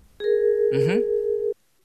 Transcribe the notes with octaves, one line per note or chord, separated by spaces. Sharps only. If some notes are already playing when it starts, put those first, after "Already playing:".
G#4 A#4